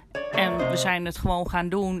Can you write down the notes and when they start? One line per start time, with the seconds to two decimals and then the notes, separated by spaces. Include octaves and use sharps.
0.15 C#5 D5
0.33 F#3 A3 A#3 C#5 D5
0.58 C3 F#3 C5 D#5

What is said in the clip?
En we zijn het gewoon gaan doen.